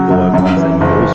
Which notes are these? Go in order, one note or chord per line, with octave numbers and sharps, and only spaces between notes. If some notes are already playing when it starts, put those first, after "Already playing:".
Already playing: C#3 F#3
F#2
F#2
E3
F#1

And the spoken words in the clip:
pour euh, prendre ça une grosse